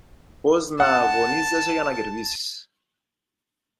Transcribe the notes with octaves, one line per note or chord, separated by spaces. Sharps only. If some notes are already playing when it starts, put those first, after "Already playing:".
F#5 A5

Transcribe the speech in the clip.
πώς να αγωνίζεσαι για να κερδίσεις.